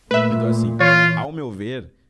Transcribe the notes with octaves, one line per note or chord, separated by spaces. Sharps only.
A#2 A3 B4 E5
E3 F4 C#5